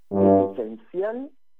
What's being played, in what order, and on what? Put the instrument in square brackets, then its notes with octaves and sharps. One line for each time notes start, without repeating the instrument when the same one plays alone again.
[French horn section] G2